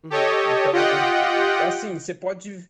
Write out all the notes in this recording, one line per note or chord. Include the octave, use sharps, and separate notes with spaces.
G4 A4 C#5 D#5
F4 G4 D#5 F#5 G5